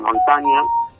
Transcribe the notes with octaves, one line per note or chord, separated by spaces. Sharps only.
F#5
A#5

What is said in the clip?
montaña.